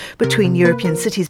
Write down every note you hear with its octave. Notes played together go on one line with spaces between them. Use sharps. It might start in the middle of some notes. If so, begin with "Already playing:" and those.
C3 A#4
C3
A#3 B4
F3 A#4